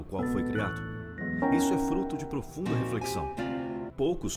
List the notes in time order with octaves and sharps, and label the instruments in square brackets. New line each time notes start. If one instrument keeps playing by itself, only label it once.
[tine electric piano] C#2 B2 [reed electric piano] B3 [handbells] A4 A6
[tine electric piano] A1 A2 C#6 [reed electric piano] F#6
[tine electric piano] E3 F#3 G#3 [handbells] B3 A#6
[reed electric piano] C#4 A#5 [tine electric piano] D#4 E4 [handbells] A#4 F#5 G5
[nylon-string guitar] A#2 F3 C4 D#4 F#4
G4 G#5
D2 C3 C4 F4 D5